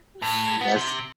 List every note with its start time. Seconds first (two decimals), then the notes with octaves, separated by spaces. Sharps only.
0.22 A2
0.61 B3
0.76 C3